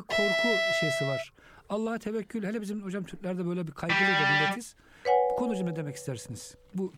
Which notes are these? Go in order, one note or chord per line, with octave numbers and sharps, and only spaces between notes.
E5
G3
B4 C#5 F#5 G#5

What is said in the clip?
korku şeysi var. Allah'a tevekkül hele bizim hocam Türklerde böyle bir kaygılı da milletiz. Bu konu hocam ne demek istersiniz? Bu